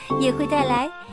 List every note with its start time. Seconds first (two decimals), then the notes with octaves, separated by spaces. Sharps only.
0.10 D3 G3 C4 F4 C#6
0.58 D3 G3 C4 F4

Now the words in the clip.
也会带来